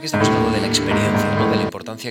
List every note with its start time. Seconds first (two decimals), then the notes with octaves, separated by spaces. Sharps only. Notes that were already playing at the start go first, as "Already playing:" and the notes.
0.14 G#2
0.20 D#2 A2 D3 G3 A#3
0.91 G#2
1.14 G#2
1.37 A2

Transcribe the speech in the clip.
que estamos hablando de la experiencia, ¿no? de la importancia